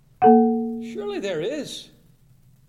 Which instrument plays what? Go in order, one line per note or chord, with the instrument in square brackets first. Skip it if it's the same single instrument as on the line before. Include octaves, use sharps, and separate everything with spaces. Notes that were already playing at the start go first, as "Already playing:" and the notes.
[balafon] A#3 A4 F#5